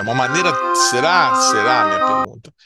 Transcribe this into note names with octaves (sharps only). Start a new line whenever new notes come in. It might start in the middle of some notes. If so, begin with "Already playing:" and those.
Already playing: G6
G4
C4 F6
C6
C5 D#6
F4 C6
G5 G6
C4
C5 F6
C4 D#6
G4
D#4
D#5
C4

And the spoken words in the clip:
uma maneira. Será? Será a minha pergunta?